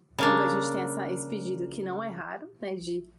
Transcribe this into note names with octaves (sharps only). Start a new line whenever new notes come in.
C#3 A#3 D4